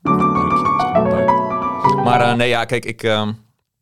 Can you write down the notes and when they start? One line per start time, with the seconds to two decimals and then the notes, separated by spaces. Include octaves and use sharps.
0.05 D3 F#3 A3 D6
0.20 D6
0.35 C#6
0.50 D6
0.65 C#6
0.79 F#5
0.95 B2 F#3 A3 E5
1.05 C#5
1.17 C#5
1.28 B5
1.50 D6
1.62 D6
1.84 C#3 G3 B3 B5
1.98 G5
2.13 F#5